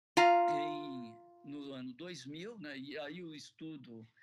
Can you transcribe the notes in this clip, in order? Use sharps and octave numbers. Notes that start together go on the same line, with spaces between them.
F4 F5 A#5